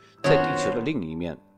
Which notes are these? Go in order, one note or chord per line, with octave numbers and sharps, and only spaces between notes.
A#1 F#2 D#3 B3 F#4 C5 C#5 D#6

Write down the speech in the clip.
在地球的另一面，